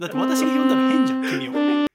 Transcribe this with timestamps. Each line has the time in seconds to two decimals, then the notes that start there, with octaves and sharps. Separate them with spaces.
0.13 C4
1.54 D4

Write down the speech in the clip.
だって私が呼んだら変じゃん、君を。